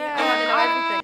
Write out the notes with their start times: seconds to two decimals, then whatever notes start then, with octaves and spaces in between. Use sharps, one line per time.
0.17 D#4
0.57 E4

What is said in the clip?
I wanna know everything.